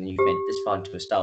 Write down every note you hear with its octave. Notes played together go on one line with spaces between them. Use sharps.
G4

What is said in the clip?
and you've made this far into a Star